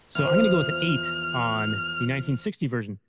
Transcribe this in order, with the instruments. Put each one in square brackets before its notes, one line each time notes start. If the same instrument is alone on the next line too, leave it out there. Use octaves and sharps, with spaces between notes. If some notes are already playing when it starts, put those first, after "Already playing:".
[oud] E2 F3 [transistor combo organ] F6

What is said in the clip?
So I'm going to go with an eight on the 1960 version.